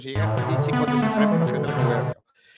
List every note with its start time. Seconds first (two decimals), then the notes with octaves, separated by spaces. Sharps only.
0.15 G#2
0.26 A2
0.37 B2
0.48 C3
0.59 D3
0.73 B3
0.88 B3
1.02 A3
1.17 G#3
1.32 E3
1.46 B2
1.57 D3
1.68 D3
1.78 C3
1.90 B2